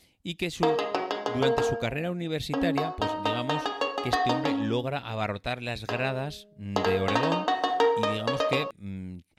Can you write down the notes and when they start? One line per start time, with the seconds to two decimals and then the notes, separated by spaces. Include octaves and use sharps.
0.63 A#3
0.79 G#3
0.95 F#3
1.11 G#3
1.26 G#3
1.42 A#3
1.58 A#3
2.54 C#4
2.78 F#4
3.02 D#4
3.25 D#4
3.49 D#4
3.66 G#4
3.81 C#5
3.98 G#4
4.13 F#4
4.29 D#4
4.45 C#4
5.89 G#3
6.76 G#3
6.84 A#3
7.08 C#4
7.15 D#4
7.23 C#4
7.32 D#4
7.48 F#4
7.64 F#4
7.80 A#4
8.03 D#5
8.27 C#5
8.40 D#5
8.53 C#5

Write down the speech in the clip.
y que su, durante su carrera universitaria, pues digamos que este hombre logra abarrotar las gradas de Oregón y digamos que mm,